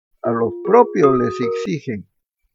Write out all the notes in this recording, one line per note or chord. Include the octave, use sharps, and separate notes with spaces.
F4
G#4
F#4 D#6
A#4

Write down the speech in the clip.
a los propios les exigen